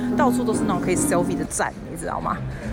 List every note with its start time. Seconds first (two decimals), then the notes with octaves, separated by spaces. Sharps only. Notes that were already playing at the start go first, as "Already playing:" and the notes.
Already playing: E2 B2 G#3
0.12 E2 B2 G#3
0.52 D2 C#3 F3 A#3 D4
0.94 D2 C#3 F3 A#3 D4